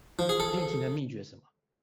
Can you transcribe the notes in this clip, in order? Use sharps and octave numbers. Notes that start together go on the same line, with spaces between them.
F3
G#4
A4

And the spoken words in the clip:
练琴的秘诀是什么？